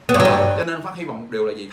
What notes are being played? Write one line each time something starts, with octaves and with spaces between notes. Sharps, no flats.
B3
G2
F#3
G2